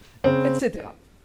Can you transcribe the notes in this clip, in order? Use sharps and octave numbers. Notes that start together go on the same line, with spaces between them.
C#3 C4